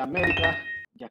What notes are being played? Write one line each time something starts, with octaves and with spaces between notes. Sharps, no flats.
D#7
A#6
E7
G7
A#6